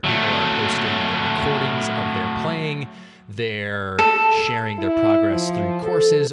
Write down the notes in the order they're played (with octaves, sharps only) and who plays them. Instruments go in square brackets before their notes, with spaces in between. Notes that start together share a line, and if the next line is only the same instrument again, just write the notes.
[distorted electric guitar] F#3 A3
[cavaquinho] A4
[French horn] E4
F3
A4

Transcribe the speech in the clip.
people are posting their recordings of their playing. They're sharing their progress through courses